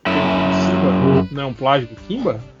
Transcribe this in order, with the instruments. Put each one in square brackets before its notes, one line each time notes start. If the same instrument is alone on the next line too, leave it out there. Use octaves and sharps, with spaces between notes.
[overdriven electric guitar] F#2 E4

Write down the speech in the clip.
Que, o- que o Simba não é um plágio do Kimba?